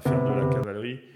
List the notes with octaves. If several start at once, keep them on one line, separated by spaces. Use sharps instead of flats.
C3 B3
B3
C3